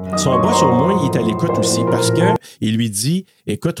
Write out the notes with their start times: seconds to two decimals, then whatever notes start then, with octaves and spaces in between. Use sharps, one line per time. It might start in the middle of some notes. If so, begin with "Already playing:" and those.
Already playing: F#2
0.12 D#3 D#5 D#6
0.27 C6
0.32 F#3 C#5 C#6
0.45 A#5
0.51 F#3 C5 C6
0.71 F3
0.90 A2
1.10 A2
1.29 A2
1.49 F3 C5 C6
1.69 A#2
1.87 F3 A#4 A#5
2.08 F3
2.21 A5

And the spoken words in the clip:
Son boss, au moins, il est à l'écoute aussi parce que il lui dit Écoute,